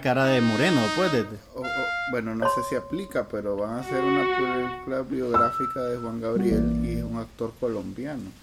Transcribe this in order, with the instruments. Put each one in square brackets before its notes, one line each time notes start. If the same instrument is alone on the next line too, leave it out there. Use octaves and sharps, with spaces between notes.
[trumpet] D#4
F5
[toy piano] C#5 C6
[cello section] F#4
[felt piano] E6
[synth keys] G3 F#4
A#1 E3 A#3 D5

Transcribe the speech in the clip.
cara de moreno, pues. de- de- O- o- bueno, no sé si aplica, pero van a hacer una película biográfica de Juan Gabriel y es un actor colombiano.